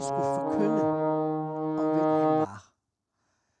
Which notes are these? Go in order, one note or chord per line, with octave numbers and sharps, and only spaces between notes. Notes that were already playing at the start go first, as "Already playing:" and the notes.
Already playing: C#3
D#3
D#3
D#3